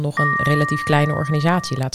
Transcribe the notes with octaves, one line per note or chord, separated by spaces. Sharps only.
D6 A#6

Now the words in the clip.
nog een relatief kleine organisatie. Laat